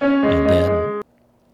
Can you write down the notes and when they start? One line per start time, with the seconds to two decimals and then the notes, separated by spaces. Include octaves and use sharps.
0.01 C#4
0.23 G#3
0.45 G#3
0.67 G#3